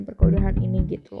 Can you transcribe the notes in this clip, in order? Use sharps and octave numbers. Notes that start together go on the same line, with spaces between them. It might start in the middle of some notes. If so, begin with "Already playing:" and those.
E3
D#1
A#2
D3